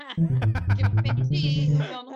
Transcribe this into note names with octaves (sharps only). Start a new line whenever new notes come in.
E3
C3
A2
F2
G2
G2
A2
A#2
C3
D3
D3
D3
D3